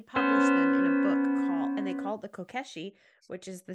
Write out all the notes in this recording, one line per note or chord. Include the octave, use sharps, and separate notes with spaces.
B3 C#4 C5